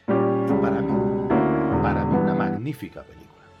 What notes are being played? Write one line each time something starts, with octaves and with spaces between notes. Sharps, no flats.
A#2 G3 C#4 G4
C#2 C#3 G3
C#2 B2 G3
D2 D3 A#3 C#4 E4
E1 E2 D3
G2 E3 B3